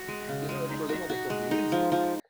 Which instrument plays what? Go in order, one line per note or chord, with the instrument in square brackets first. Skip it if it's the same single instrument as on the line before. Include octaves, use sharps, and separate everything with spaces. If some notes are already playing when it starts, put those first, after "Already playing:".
Already playing: [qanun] F#4
G#3
C#3
G#3
D#4
F#4
F#4
G#3
D#4
F3
F3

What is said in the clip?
empieza a haber problemas de convivencia.